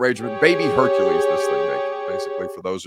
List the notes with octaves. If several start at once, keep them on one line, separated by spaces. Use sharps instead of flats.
G4 G#4 C#5